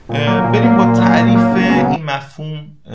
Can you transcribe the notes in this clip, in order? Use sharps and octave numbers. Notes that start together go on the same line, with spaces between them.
A#2
F#3 A#3
A#2
F#3 A#3
A#2
F#3 A#3
A#2
F#3 A#3
C#2
C#3 F#3 B3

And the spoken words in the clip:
بریم با تعریف این مفهوم